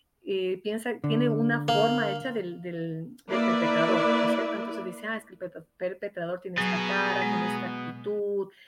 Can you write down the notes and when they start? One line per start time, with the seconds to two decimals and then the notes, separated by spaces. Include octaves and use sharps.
1.04 D3
1.68 A#3
3.28 A#3 E4 B4 D5 E5
6.58 B2 F#3 B3 G#4 G#5 A#5
7.22 G#3